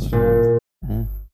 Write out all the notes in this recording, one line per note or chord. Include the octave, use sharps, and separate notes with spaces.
A#2